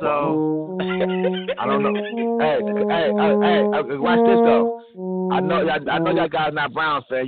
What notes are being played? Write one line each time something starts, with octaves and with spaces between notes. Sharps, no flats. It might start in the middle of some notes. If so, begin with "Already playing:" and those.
D#3
F#3
G#3
A#3
G#3
G#3
A#3
F#3
E3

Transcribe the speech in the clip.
So I don't know. hey, hey, hey, hey, watch this though. I know, I, know y'all guys not Browns fan.